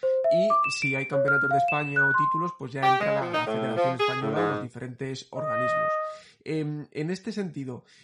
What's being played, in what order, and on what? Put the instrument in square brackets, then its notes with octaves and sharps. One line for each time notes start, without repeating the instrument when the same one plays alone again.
[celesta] C5
E5
D6
E7
D7
C#5
F6
F5
E7
F#6
C6
[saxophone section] G4
G#3
F3
D#4
A2
F3
G#4
A2
G#2
[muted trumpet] D#5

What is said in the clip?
Y si hay campeonatos de España o títulos, pues ya entra la, Federación Española o los diferentes organismos. Em, en este sentido,